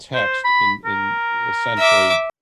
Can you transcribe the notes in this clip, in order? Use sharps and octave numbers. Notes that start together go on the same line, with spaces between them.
C5
B5
A#4
E5 D6